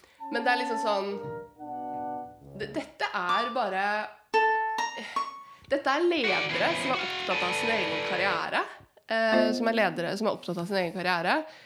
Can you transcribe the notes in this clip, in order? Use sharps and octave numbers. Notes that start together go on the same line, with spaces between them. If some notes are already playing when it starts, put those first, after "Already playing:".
C#4 A5
G2 A#4
B2 D4 F#5
C#2
D6
A4
A#5
C#6
F#4 D5
E3 F3 B3 C#4 E4 C5
F#4 F5
A4 B4 D5 G#5 A5
A3 B3 F4 C5 D#5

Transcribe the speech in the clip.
Men det er liksom sånn Dette er bare Dette er ledere som er opptatt av sin egen karriere. Eh, som er ledere som er opptatt av sin egen karriere.